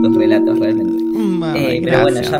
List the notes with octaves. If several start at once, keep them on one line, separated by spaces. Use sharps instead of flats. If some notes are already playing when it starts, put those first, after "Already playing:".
Already playing: A#3 E4
F#4
F#4